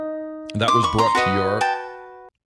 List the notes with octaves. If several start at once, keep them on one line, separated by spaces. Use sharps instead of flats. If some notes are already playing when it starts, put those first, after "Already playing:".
Already playing: D#4 D#5
C6 D6
B5 C#6
A#5 C6
F#4 B4 D#5
G5 A5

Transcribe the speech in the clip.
that was brought to your